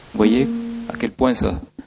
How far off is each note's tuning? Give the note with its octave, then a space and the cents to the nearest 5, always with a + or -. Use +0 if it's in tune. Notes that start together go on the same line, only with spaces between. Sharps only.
A#3 -5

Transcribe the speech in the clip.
Vous voyez à quel point ça